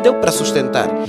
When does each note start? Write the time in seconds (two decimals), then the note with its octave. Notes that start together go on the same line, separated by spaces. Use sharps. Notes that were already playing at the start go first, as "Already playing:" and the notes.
Already playing: A3 E4 A4 C#5 E5
0.34 G#3 C#4 E4 A4
0.82 A3 D4 A4 E5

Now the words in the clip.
deu para sustentar.